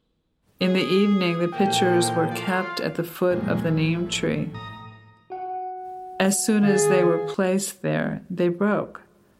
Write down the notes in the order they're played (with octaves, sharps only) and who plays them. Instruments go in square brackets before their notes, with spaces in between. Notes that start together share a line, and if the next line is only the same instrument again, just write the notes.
[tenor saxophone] G#4
[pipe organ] A#2 E3 F3 [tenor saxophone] A#3 [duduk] A4 [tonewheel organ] G5
[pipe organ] F4 F5 [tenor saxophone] D5
[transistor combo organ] F#2 A#2 G#3 [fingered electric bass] F3 G3
[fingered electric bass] A1 F3 [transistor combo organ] E3
[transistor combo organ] A2
[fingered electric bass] A2 [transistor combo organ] A#5 D#6
[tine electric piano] F#4 F#5
[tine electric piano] D#3 F5 A6 [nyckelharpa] G#4